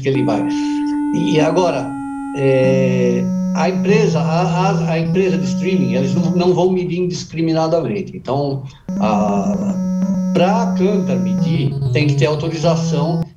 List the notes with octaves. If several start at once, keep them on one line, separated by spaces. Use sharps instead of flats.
D4
C#4
F#3
E3
E3
F#3
F#3
G3
F#3
G3
F#3
G3
F#3
G3
F#3
G3
F#3
G3
F#3
E3
C#3
C#3
C#3
B2
C#3
D3
D3
E3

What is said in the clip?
que ele vai. E agora, é, a empresa, a, a, a, empresa de streaming, eles não, não vão medir indiscriminadamente. Então, para a Cantar medir, tem que ter autorização